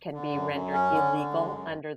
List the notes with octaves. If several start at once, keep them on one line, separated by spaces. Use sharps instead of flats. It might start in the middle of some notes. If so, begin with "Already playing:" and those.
D3
F#2
F#2
C#4
D3
D3
G#3
F#2